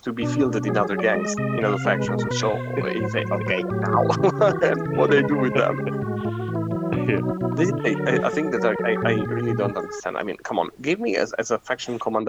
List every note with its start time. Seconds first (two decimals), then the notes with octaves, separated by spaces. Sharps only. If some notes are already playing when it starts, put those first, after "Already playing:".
0.22 B2 D4
0.46 B2
0.68 F#3 G#4
0.84 G#4
0.91 F#3
0.99 D5
1.15 G#3 D#5
1.37 C3 D#5
1.61 C3 F5
1.85 G#3 B4
2.07 B2 A#4
2.19 A#4
2.31 B2 B4
2.42 C5
2.53 B2
2.77 F#3
3.00 A2
3.24 F#3
3.46 F#3 B4
3.58 F4
3.70 A2 G4
3.82 G#4
3.93 E3 G4
4.16 C#3
4.39 E3
4.53 F#4
4.63 E3 G4
4.74 G#4
4.85 C#3 A4
5.08 G#3 B4
5.32 C#3 C5
5.56 C#3
5.78 G#3 G4
6.01 A2 F#4
6.25 A2 F4
6.39 F#4
6.48 E3
6.55 E4
6.71 F#3 E4
6.94 B2 D4
7.17 F#3 D#4
7.29 E4
7.41 B2 E4
7.52 D#4
7.63 D3 E4
7.80 A4
7.86 F#3
7.94 A#4
8.10 F#3 A4
8.33 F#3
8.56 F#3 A#4
8.79 F#3 A4
8.96 G4
9.02 A#2 G#4
9.25 A#2
9.49 B2